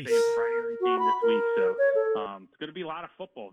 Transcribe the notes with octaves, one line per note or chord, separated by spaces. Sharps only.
A#4
F#4
B5
A#4
C#5
A4